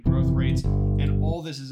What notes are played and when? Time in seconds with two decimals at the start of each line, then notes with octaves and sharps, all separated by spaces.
0.06 G1 F2 C3 E3
0.64 G1 G2